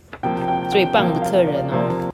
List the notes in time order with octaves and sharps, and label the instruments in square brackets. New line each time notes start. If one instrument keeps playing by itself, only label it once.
[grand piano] C3 F3 A#3 [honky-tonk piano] G5
[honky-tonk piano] G5
G5
[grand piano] C3 F3 A#3 [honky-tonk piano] F5
[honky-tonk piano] F5
D5
[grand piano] C3 F3 A#3 [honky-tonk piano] C5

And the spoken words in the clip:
最棒的客人哦。